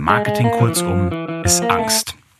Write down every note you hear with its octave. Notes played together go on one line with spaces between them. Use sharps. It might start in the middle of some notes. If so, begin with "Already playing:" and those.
G#3
G#3
A#3
F3
E3
F3
E3
E3
F3
A#3
A3